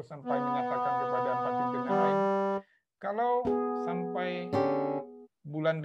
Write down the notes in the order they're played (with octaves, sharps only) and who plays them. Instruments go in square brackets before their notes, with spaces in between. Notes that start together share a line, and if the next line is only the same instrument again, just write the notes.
[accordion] B3
[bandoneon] G3
[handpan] B3 G#4
[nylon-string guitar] D3 C#4 G4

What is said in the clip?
sampai menyatakan kepada empat pimpinan lain, kalau sampai bulan